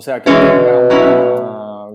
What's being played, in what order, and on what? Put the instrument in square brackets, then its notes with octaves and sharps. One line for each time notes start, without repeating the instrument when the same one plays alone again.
[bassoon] B2 [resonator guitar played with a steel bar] E3 G#3 C#4 E4
[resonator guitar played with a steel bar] F#3 C#4 E4